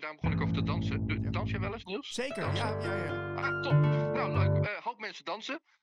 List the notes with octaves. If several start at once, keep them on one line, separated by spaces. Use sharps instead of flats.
A1 G2 E3
E5
G1
F4
F4
F6
D3
A3
G2